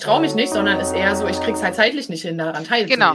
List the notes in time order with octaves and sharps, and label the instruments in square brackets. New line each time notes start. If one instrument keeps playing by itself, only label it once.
[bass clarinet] D3 [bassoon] F#3
[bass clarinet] F2 [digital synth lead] D#4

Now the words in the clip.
traue mich nicht, sondern ist eher so, ich krieg's halt zeitlich nicht hin, daran teilzunehmen.